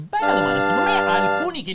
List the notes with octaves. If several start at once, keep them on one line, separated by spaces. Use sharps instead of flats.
G2 D4 F5 A5